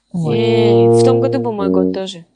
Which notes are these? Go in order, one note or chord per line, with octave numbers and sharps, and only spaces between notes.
A#2
F#2